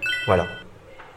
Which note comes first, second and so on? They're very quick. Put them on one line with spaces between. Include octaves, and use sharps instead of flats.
E7 F#6 G7 B6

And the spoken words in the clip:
Voilà.